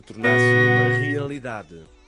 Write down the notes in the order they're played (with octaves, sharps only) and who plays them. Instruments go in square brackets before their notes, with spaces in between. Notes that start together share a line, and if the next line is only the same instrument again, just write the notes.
[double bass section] A#2 C#3 [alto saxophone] B3 [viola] F#4 [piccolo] A#6